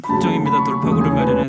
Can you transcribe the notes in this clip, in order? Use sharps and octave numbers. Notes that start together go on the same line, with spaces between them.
B5
D#2 C#3 F#3 A3 A5
B5
C#6
C#6
E1 D#2 C#3 E3 A3
D#6
G#5
C#5
B4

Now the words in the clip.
걱정입니다. 돌파구를 마련해야